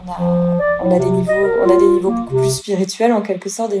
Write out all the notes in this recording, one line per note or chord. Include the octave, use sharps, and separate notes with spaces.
F3
D5
A2
C3
D#5
A#4
F4
A#3
C3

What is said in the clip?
On a, des, niveaux, on a des niveaux beaucoup plus spirituels, en quelque sorte, des